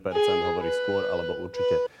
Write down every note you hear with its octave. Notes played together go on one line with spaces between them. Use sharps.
G#4
B4
B4